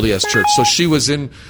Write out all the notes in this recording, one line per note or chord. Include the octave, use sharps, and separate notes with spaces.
G#4
G#4
G#5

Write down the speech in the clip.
LDS Church. So she was in